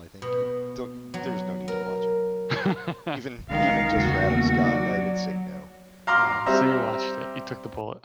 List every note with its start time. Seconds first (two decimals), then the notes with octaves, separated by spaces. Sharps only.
0.22 B2
1.14 F#3
1.68 A#4
3.50 C2 D#3 G#3 F5
3.97 E2 C#3 A#3 F#4
4.30 D#2 B2 D#3
4.63 F#3 D5
6.07 F5 A#5 C6 D6 F6
6.46 G3 C4 E5 A#5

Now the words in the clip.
I think you don't. There's no need to watch it. Even even just for Adam Scott, I would say no. Uh, so you watched it. You took the bullet.